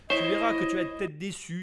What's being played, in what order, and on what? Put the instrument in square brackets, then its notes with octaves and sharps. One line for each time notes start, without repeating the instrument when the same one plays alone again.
[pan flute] E4 [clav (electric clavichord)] C5 E5 [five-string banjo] C#5 [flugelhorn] D#5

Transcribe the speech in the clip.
Tu verras que tu vas être peut-être déçu.